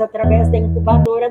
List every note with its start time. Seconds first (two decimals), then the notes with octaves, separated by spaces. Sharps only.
0.24 E2
0.91 D#2